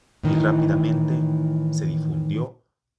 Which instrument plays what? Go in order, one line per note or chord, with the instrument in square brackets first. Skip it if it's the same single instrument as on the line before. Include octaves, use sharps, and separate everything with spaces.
[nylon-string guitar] A2 D#3 E3 D#4